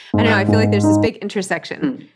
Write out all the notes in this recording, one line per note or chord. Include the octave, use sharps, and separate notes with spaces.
G#2
G#2
D#4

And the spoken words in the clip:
I don't know? I feel like there's this big intersection hmm.